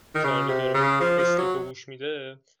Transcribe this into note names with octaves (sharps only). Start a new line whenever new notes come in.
D#3
C#3
C3
C#3
F3
F3
F#3